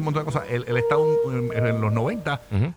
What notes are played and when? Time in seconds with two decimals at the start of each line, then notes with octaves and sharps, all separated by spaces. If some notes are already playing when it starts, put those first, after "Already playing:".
Already playing: E3 G3 A#3
0.29 B4
0.70 A#4
1.51 B2 G#3 B3 D#5
1.91 D5